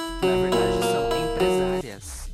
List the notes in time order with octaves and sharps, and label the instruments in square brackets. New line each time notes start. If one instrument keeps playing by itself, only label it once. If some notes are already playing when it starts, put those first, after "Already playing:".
Already playing: [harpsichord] E4
F#3
A#2 E4
A#3
E4
F#3